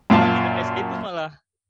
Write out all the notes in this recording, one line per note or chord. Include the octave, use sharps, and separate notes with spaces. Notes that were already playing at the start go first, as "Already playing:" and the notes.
F#2 A#2 F4 A5